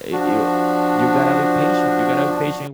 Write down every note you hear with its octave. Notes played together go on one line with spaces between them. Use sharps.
F3 D4 F#4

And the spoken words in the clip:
you you gotta be patient. You gotta be patient